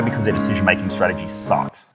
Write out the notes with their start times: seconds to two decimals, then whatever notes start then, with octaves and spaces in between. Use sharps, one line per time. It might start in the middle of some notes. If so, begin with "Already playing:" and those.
Already playing: C#2 C#3 A#3 D#4 C#5
0.31 G#2 G#3 C#4
0.87 G#2 G#3 D#4 A#4 C#5
1.45 C#3 G#3 C#4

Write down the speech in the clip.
Because their decision making strategy sucks.